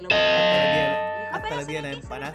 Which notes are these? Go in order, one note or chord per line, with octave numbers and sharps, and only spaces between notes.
A4 D#5